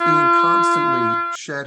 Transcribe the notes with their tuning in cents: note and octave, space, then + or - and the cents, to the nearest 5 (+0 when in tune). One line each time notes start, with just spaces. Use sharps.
F4 -35